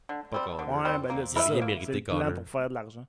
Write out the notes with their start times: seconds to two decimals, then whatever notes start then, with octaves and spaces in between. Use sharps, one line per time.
0.09 D3
0.34 G3 C4
0.59 D3
0.85 G3 C4
1.10 A#3
1.36 E4 A#4
1.39 E5
1.62 A#3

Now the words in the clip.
pas Connor. Ouais, ben là, il c'est a rien mérité, le plan pour faire de l'argent.